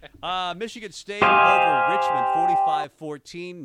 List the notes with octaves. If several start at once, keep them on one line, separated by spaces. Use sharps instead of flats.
G4 C5 D#5 F5 G#5